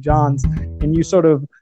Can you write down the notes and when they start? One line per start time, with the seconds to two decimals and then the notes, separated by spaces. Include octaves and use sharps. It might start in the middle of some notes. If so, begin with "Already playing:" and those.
0.09 C3
0.44 D#3
0.57 E2
0.81 G3
0.95 E3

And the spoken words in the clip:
John's, and you sort of